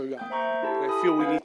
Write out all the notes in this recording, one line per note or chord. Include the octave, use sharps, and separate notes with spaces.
A#3 G5 G6
C5 E5 A#5 C#6 G6
E4 G4 A4 A5
E4 G#5 B5 D#6
C#4 B4 F5 F#5 G#6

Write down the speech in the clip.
of God, and I feel we need